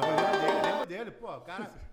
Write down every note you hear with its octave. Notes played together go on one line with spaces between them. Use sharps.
A4 D#5
G4 D5
G4
D#5
D#4
D4